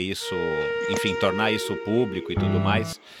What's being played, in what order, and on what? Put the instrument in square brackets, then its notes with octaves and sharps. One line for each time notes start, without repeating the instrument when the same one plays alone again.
[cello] A#4
[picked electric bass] G2 [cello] E3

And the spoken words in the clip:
isso, enfim, tornar isso público e tudo mais,